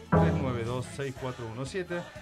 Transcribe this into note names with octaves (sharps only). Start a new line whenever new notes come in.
F2 G#2 E3 G3